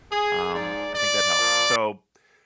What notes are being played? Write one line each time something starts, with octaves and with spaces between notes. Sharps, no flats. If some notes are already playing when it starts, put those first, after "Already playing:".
G#4
G#2 F3 D5
D5
A#2 F3